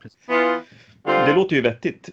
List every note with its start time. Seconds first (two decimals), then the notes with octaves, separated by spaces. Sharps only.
0.28 E3 B3 F4
1.06 D3 G3 C4 F4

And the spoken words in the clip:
Nej. Det låter ju vettigt.